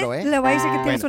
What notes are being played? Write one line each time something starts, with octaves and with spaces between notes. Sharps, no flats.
C3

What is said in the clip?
número, ¿eh? Le voy a decir que tienes Bueno.